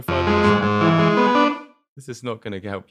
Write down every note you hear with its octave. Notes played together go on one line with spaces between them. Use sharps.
F2
G#3
G#2
G#2
E3
G#3
B3
D4